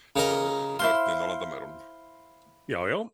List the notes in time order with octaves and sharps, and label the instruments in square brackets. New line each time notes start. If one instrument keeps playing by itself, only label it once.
[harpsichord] C#3 A#4 D#5
[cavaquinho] E4 C5 F5 [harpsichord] C6